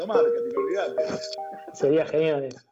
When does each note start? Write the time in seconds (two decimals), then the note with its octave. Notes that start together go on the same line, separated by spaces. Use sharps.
0.15 A#4
0.57 G4
0.98 D#5
1.38 G5